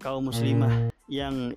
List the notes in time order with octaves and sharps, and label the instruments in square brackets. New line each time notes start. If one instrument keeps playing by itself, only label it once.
[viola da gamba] A#2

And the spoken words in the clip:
kaum muslimah yang